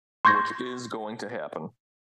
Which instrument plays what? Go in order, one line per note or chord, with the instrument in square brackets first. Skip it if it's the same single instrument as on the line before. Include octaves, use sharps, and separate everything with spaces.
[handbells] C6 C#6 G6 G#6 A#6